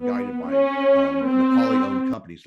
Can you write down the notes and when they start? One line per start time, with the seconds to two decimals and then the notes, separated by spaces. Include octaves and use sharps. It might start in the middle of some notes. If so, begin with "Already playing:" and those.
Already playing: B3
0.48 C#4
1.27 C4